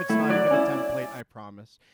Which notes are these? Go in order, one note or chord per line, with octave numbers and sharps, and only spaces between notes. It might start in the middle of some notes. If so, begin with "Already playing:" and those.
Already playing: C#5
A3 E4
F#3 D5
C#4 E4